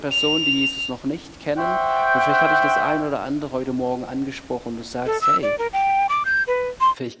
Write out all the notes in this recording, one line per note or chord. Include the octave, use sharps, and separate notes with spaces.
F7
C5 C#5 E5 F#5 G5
A4
E6
D5
A#4
G5
D6
G6
B4
C6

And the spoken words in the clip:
Personen, die Jesus noch nicht kennen. Und vielleicht hatte ich das ein oder andere heute Morgen angesprochen und du sagst, hey, vielleicht